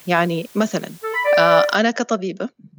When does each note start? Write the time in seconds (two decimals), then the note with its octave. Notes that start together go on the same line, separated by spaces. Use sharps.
1.02 A4
1.14 B5
1.25 D5